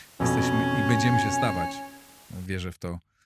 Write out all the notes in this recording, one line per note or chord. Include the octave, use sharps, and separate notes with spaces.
F2 B2 C#4